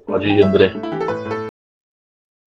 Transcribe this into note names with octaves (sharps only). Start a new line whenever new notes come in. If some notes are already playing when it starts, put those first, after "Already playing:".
A3
E3 G5
A2 E5
A2
A3
E4
E3 G4
A4
A2 B4
A2
A4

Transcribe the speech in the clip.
Pode ir, André.